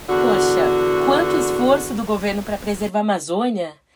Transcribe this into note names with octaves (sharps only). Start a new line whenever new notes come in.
E2 D3 F#4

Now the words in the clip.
Poxa, Quanto esforço do governo para preservar a Amazônia?